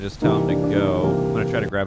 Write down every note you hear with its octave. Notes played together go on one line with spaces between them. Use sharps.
C3 E3 G3 A#3 D#4
D4
D4
D#4
C3 E3 G3 A#3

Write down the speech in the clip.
just tell him to go. I'm going to try to grab